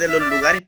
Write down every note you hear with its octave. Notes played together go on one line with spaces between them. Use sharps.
E5
D5
E5
D5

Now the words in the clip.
de los lugares